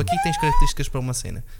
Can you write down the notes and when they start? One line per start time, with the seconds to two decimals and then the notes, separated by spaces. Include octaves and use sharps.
0.09 F5
0.16 G5
0.23 G#5
0.39 A#5
0.53 B5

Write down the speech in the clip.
aqui tens características para uma cena.